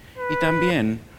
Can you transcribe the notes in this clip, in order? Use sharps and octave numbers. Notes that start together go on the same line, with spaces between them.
B4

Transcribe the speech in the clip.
y también